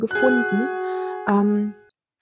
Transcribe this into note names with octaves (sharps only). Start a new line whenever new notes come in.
F#4 G#4 F#6